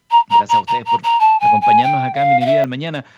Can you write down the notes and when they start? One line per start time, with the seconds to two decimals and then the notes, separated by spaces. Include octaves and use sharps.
0.11 A#5
0.30 A#5
0.49 A#5
0.67 A#5
0.85 A#5
1.04 A#5
1.20 A5
1.40 G#5
1.61 G#5
1.83 G5
2.14 F5
2.41 F5
2.46 E5